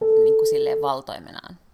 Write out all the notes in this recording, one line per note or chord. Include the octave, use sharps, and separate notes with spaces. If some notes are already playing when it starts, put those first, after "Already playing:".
A4